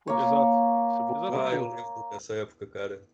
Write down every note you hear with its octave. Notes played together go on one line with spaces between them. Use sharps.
A#3 C#5